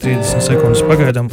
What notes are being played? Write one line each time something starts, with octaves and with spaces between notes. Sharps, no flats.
C3 D4
F2
D#3
F2